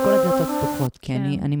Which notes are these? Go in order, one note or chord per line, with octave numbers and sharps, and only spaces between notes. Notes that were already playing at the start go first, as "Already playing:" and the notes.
Already playing: C4
D4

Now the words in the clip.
כל הדלתות פתוחות, כי אני כן.